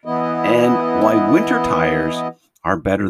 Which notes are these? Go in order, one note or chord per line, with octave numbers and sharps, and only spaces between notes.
E3 B3 E4 D#5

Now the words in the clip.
And why winter tires are better